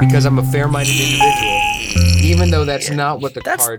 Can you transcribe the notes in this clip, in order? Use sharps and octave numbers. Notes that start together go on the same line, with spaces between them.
C3
G#5
F2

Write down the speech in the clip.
because I'm a fair-minded individual, even though that's not what the That's card.